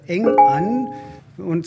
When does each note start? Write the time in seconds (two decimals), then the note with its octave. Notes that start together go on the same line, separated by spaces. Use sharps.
0.24 D4 G#4 C5
0.38 G#5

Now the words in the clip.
eng an, und